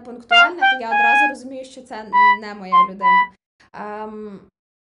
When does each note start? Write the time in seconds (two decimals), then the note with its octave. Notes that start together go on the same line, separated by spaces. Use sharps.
0.32 F5
0.62 G5
0.92 G#5
2.14 B5
2.73 C6
3.03 B5